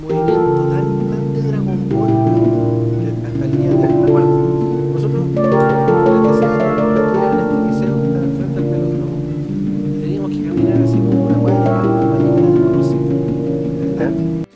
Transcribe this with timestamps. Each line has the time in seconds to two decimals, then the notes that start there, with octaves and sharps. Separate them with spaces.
0.10 E3 G4 A#4
0.28 A#3 F4 A4
0.46 C#3
0.64 C#3
0.82 G3
1.00 A#3
1.19 C#3
1.36 C#3
1.55 G3
1.73 A#3
1.91 A#2 E4 G4
2.08 A#2 E4 G4
2.27 F3 D4 F4
2.37 E4
2.45 A#3 D4
2.63 A#2
2.81 A#2
2.99 F3
3.17 A#3
3.35 C#3 C#4 E4
3.53 C#3 D4 F4
3.71 F3 E4 G4
3.89 A#3 D4 F4
4.07 C#3 F4 A4
4.25 C#3
4.43 F3
4.61 A#3
4.79 C#3
4.98 C#3
5.16 F3
5.34 A3 D5
5.44 C#5
5.52 C#3 G4 A#4
5.69 C#3 G4 A#4
5.88 F3 F4 A4
6.06 A3 A4 C#5
6.24 D3 A#4 D5
6.42 D3 D5 F5
6.60 F3 C#5 E5
6.78 A3 A#4 D5
6.96 D3 A4 C#5
7.14 D3 G4 A#4
7.32 F3 A#3 D4
7.50 A3 C#4
7.68 C#3 A#3
7.87 C#3 A#3
8.05 E3 C#4
8.23 A#3 C#4
8.41 C#3 A#3
8.59 C#3 D4 F4
8.77 E3
8.95 A#3 C#4
9.13 D3
9.31 D3
9.49 G3
9.67 A#3
9.85 D3
10.03 D3
10.22 G3
10.39 A#3
10.51 F4
10.57 A#2 C#4 E4
10.76 A#2 C#4
10.94 G3 A#3
11.12 A#3 C#4
11.30 A#2 A#3 D4
11.48 A#2 G4 A#4
11.66 G3 C#5 E5
11.84 A#3 E4 G4
12.02 C#3 C#4 E4
12.20 C#3 D4 F4
12.38 E3 D4 F4
12.56 A#3 C#4 E4
12.74 C#3 C#4
12.92 C#3 A#3
13.10 E3 C#4
13.28 A#3 D4
13.46 E3 C#4
13.64 E3 A#3
13.82 G3 C#4
14.00 A#3 C#4 E4
14.18 E3